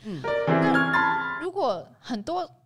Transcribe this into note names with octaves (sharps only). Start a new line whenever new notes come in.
A#4 D5
E3 C4 E4 G#4
C#6 F6 G#6
A5 B5 C6 A6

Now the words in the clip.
嗯，那如果很多